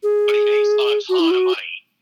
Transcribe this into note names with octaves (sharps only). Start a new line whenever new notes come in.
G#4
F#4
E4
F#4